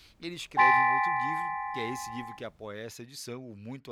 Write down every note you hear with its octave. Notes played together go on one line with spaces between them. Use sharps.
G5 G#5 C6 A6 B6 D7